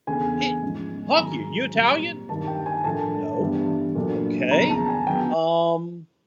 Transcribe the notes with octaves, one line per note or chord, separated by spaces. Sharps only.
E2 C#3 E3 A3 D4 G#5
G#2 F3 G#3 C#4
G#2 D#3 F#3 A#5
A#2 G3 C4
G2 D#3 G3 A#3 A5
G5
G#5
A2 F3 A#3 D4 A5
G2 E3 G3 B3 D4
A#2 F#3 A3 D4
E2 C#3 F3 A#5
A5
G#5
D3 F#3 B3 G5